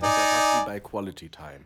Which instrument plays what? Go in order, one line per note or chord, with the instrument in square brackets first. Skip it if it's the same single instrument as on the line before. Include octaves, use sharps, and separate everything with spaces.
[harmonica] D#4 D5 G#5